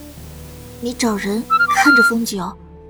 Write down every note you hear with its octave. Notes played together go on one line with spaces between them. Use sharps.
E6
F6
D6
G5
F6